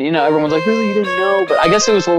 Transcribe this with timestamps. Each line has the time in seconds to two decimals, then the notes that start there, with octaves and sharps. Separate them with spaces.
0.14 A#4
0.48 C5
1.05 C#5
1.49 D#5
1.83 A4 C5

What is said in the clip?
you know, everyone's like, really, you didn't know? But I guess it was where